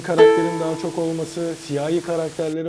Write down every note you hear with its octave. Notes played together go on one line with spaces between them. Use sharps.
E4 A4